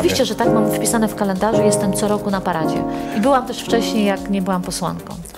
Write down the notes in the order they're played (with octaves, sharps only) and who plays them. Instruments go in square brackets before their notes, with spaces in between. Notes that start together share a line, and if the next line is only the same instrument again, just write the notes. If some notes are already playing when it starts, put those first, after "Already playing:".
Already playing: [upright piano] C3 F#3 C#4
D#3 G#3 C4 F4
C3 D#3 G#3 D#4
D#3 A#3 C#4 F4
F#3 C#4 F4